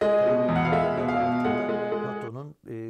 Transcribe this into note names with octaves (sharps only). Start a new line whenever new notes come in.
G#3 D#5
B2
E2
F#5
F5
G#3 E5
B2
F5
B2
G#3 F#5
G#3
G#3